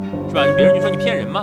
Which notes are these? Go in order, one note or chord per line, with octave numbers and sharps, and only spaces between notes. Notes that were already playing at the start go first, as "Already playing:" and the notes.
Already playing: G2
G1
G1 C#5
G2
C#5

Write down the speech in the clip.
是吧？别人就说你骗人吗？